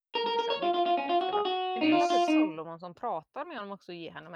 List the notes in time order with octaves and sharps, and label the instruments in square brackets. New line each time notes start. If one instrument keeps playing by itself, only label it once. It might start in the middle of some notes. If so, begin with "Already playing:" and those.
[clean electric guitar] A#4
A#4
A#4
C#5
F4
F4
F4
C#4
F4
F#4
G#4
F#4
D#4
F4
F4
D#4